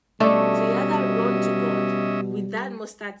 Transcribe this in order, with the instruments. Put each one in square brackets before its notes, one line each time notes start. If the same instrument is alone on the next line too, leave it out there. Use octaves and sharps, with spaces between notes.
[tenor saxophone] B2 [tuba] G3 [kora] A3 D4 A4 [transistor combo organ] C#4 D#5 E5